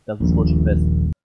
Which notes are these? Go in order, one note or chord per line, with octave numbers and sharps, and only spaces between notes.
D#1 A#1